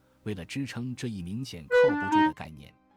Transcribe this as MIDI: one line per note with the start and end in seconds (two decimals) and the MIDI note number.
1.71 1.85 71
1.88 2.08 62
2.11 2.24 63